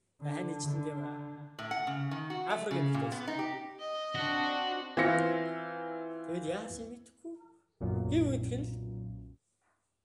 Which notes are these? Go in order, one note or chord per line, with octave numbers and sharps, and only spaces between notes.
D3
D3
A2
F#5
C#3
D#3
F#4
A3
C#3
A#2
B3
D#4
G4
D#5
C4 D4 F#4
E3 C4 E4 F4 A#6 C#7
B1 F#2 A#2